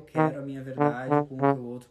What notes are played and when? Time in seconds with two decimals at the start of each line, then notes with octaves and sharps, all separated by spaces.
0.16 D#3
0.78 D3
1.09 D3
1.41 C#3